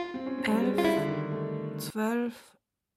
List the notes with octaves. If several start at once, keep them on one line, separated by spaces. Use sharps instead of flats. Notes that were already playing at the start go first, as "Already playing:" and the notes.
Already playing: F4
C4
C#4
C4
G3
G#3
G#3
F4
G3 E4
D3
D#3
A3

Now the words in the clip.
elf, zwölf,